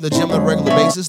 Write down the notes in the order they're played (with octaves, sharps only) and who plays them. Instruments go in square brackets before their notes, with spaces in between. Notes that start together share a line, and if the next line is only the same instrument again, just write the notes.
[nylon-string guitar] C4 E4 [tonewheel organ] D4 C5
[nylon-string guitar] F2 [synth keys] F#3 G#3 [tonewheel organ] C#5
[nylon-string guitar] C#3 [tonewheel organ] B3 D4 E5 [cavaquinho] E4 C#5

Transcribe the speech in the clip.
the gym on a regular basis,